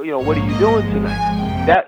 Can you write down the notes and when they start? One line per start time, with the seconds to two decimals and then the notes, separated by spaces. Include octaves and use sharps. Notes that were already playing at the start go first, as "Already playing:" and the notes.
0.18 A#1 G#2 F3 A#3 C#5
0.48 D#5
0.78 G#1 G#2 F3 G#3
1.08 G#5
1.37 F2 C3 F3 A#3 G5